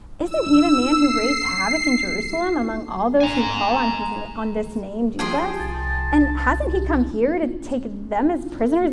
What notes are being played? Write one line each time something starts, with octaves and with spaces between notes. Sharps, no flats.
E6
C7
G#5 A#5
F3 G#4 G5 C6
C2 A5